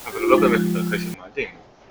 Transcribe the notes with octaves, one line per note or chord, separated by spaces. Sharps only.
G4
F4
D#4
G#3
F3